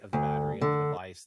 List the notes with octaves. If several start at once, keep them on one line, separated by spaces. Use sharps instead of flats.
D2
D3